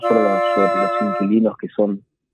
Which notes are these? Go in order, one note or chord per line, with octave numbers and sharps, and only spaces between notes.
F4 D5 F5 E6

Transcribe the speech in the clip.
solo sobre los inquilinos que son